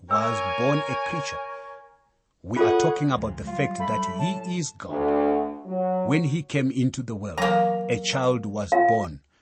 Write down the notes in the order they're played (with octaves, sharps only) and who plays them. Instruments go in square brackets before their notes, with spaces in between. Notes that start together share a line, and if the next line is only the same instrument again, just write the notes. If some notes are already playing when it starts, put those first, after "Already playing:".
[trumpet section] A#4 C#5 G#5 [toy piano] E6
[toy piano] F4 A4 [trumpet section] G#4 C#5 F#5
[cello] D2 F3
[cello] F#3 G3 [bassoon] F4
[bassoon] A3 [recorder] B5
[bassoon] A2 [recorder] A5
[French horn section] D2
F#3
[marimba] E3 F#3 [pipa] A#3 A#5
[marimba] F4 [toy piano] F5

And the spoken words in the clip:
was born a creature. We are talking about the fact that he is God. When he came into the world, a child was born,